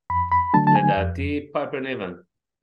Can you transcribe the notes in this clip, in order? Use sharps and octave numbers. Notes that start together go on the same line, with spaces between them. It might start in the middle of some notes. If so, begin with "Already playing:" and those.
F2 B5
B5
D3 F#3 A3 D4 A5
A5
G#5
F2